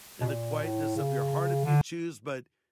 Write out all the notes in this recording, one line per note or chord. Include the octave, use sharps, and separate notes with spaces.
B2
A#2
A2
C#3
D3